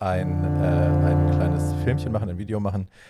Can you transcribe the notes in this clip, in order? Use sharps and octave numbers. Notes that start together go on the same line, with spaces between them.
F2 D3